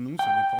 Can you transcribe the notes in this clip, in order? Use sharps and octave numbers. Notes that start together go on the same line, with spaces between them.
G5